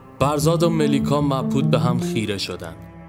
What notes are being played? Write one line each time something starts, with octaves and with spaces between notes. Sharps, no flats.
D#2
D#2
A3
A3
D#2
D#2
A3
D#3
F3
F4